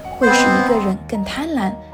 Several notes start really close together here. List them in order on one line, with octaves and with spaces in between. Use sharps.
C5 B3 C4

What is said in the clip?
会使一个人更贪婪，